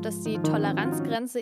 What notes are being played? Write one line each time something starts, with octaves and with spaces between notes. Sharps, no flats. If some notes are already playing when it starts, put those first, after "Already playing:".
Already playing: G#2 F3 G#3 F4
D#3 D#4
F3 F4
D#3 D#4
C#4
C4
F#4
F4
D#4
C#4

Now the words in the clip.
dass die Toleranzgrenze